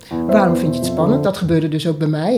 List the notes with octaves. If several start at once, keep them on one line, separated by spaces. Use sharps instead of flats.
E2
B3 C5 E5
E2
B2
F2
D3